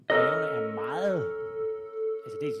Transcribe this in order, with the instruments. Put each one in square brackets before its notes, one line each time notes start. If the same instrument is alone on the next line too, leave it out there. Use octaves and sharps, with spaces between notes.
[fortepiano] C#4 A#4 E6 [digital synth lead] A4 [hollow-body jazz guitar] D#5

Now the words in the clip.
brevene er meget, altså dels